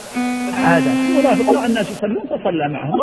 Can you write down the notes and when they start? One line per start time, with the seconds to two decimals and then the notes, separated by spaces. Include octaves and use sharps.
0.12 B3
0.56 C4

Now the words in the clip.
عادات المنافق رأى الناس يصلون فصلى معهم.